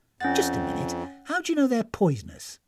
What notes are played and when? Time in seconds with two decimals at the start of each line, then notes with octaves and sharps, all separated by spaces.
0.20 F2 C#4 F#5 G5 A6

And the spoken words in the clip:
Just a minute. How do you know they're poisonous?